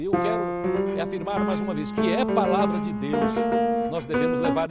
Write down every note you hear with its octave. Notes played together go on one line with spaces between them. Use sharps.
F3
F#3
G3
G#3
A3
G3
G3
G#3
A#3
A3
A#3
A#3
B3
C#4